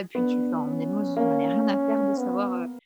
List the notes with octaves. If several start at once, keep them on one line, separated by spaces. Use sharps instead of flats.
B3 D4
C#4
A#3 C#4
B3